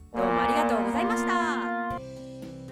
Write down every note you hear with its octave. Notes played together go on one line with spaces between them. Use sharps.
A#2 A#3 B3
F4